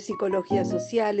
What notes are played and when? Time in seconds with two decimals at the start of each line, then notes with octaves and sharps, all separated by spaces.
0.11 C#6
0.31 B5
0.50 A#2 G3 A#3 C#4 G5
0.70 D#5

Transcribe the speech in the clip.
psicología social,